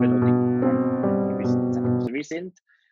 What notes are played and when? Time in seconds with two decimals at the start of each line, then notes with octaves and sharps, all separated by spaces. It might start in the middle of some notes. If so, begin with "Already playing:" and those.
Already playing: B2
0.22 B2
0.62 C4
1.03 G3
1.44 B2
1.84 B2